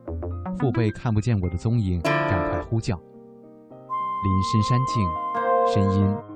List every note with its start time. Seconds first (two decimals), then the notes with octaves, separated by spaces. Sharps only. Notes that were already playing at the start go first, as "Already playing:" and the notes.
0.08 E2
0.23 F2
0.46 F#3
0.60 B3
0.75 E4
2.05 D3 F3 D4 E4
3.90 C6
5.34 A#3 C5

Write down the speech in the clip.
父辈看不见我的踪影，赶快呼叫。林深山静，声音